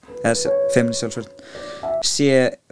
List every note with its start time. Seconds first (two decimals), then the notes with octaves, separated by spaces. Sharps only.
0.08 B4
0.27 B4
0.45 C#5
1.55 D5
1.83 E5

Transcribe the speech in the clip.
eða femini sjálfsverð, sé